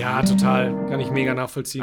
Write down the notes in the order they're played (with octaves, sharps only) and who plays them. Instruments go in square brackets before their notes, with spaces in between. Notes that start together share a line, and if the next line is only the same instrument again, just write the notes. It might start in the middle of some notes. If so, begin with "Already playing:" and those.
[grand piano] C3 [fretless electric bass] G3
[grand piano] D#3 A#3 D4
C3
D#3 A#3 D4
C3
D#3 A#3 D4